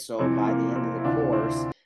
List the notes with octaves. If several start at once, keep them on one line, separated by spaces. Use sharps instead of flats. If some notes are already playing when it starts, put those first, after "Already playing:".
F2 C3 E3 C4
A#3
C4
E4
D2 C3 E3 D4 F4
C4 E4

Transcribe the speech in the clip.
So by the end of the course,